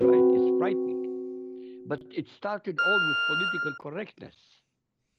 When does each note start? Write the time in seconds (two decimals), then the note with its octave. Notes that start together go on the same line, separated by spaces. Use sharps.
0.01 C4 F#4 B4
2.79 F6